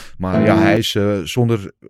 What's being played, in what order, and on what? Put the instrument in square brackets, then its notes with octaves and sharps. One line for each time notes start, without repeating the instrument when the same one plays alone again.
[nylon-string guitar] A2 E3 C4 E4